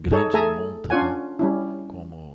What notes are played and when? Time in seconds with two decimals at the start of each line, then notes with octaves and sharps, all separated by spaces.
0.11 D#4 G#4 A4 C#5
0.34 A3 G#4 A4 E5 G#5 A#5
0.90 C#4 D4 F4 C#5 F#5 G#5
1.39 G3 C#4 E4